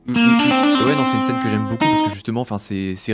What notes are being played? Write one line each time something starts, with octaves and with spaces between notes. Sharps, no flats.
A#3
D4
C4
D4
C4
C4
D#4